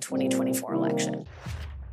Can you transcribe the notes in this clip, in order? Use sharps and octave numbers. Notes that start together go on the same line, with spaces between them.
A#2 G3 C4
C3 D#3 G3 A#3 E4